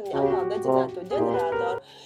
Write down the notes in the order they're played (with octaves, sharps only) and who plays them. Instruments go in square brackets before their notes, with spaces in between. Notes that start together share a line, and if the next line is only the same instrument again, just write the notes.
[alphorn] C#3 [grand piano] F#4
[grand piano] G4
F#4
[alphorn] C3
[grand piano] G#4
[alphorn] A#2 [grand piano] G4
[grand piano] B4
A#4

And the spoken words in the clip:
un atkal dedzināt to ģeneratoru,